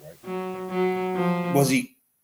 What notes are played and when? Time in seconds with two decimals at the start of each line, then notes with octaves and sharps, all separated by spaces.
0.25 F#3
0.69 F#3
1.15 F3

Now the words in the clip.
right? Was he